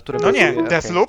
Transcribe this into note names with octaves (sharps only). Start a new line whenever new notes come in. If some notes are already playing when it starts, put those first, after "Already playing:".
G#4
G4
F4
E4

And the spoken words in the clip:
którym No nie, pracuje Deathloop.